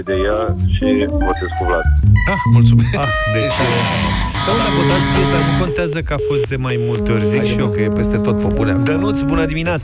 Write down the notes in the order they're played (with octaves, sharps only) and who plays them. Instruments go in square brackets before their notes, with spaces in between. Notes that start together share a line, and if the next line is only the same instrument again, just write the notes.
[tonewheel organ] D5
F4
F#2
C4
D4
G5
A#6
F#5
D2
G#2
B5
A#2
[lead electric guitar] D#5
E2 G2
G2 C#3
[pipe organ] G#3
G#3
C#4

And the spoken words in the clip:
de ea și votez cu Vlad. Ah, mulțumesc. Ah, deci... Da, unde votați piesa? Nu contează că a fost de mai multe ori, zic Haide, și mă, eu. că e peste tot pe bune acum. Dănuț, bună dimineața!